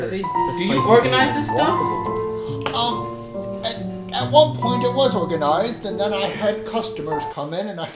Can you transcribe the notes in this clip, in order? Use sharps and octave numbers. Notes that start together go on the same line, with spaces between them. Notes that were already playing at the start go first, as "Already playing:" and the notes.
B5
F3 A#5
C3 C6
A2 A5
A5
F3
C6
B5
A3 C6
C#3
A#2 C6
G3
F#3
B2
F#3 B5
F#3
E3
A3
A3
A3
A5